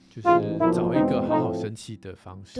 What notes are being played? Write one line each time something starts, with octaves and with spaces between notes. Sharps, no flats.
A1 G#2 E3 G#3 F4
B1 A#2 F3 A#3 E4
E2 B2 G#3 C4 D#4
A2 F3 A3 C4 D#4